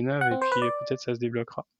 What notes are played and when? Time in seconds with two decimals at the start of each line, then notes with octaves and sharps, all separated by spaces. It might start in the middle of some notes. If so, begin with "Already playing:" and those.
0.21 F#5
0.31 C4
0.42 C5
0.52 B4
0.62 D5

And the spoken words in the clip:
neuves, et puis peut-être ça se débloquera.